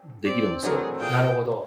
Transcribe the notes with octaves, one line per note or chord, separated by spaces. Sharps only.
C4 D5
E3 F#3 A3 D4 G#4 A#4
A#2 G#4 G5